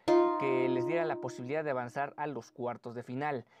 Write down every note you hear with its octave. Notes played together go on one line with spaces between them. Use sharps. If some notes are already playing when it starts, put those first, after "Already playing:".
D#4 F4